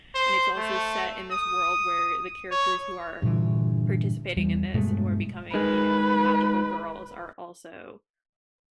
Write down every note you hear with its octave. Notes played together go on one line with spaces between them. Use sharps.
C5
A3
D#6
C#5
G2 A#2 D3 E3
E2 G3
G2 B2 G#3 A3
D#3 G#3 B4